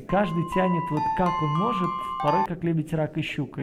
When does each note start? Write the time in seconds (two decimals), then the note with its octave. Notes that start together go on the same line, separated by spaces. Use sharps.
0.09 C6
0.52 B5
0.97 A5
1.26 C6
1.55 D6
1.84 C6
2.20 G5
2.28 A5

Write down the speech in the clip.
Каждый тянет вот как он может, порой как лебедь, рак и щука.